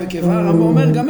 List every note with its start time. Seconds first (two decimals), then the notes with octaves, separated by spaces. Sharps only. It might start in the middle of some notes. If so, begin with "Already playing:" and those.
0.21 F3
0.49 E3
0.70 D#3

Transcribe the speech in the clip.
וקיבה? הרמב"ם אומר, גם